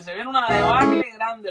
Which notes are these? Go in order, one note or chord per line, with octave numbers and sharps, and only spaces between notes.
B1 E2 B3 G#4 F5
G#3 A3 C#4 E4 G#4